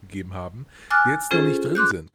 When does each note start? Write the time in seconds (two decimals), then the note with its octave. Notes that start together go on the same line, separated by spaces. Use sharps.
0.90 G#5 D6 F6 F#6 A6
1.31 C#4 F4 G#4 A4 C5
1.75 C6 D6 F#6 G6